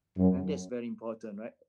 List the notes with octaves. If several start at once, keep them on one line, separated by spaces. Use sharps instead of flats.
F#2